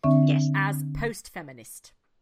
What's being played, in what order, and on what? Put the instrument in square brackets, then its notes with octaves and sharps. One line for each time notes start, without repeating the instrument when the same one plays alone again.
[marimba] D3 C4 D4 E5 C#6